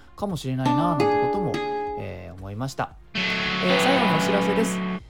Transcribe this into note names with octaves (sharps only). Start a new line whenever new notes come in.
D4
G#4
G#4
F#3 A3
C#4 B4